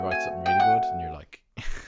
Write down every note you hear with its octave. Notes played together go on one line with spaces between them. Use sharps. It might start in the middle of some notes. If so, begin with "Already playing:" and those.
Already playing: A3 C4 F#4
G#5
G5
F#5